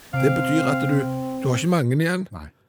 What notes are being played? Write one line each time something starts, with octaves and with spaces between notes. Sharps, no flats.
C3 C4 F5 D7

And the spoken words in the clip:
det betyr at du, du har ikke mange igjen, Nei.